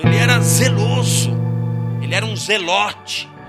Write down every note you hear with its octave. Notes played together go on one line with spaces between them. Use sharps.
A#2 E3